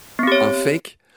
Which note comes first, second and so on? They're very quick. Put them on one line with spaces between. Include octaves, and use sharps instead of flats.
B3 C4 G4 C#5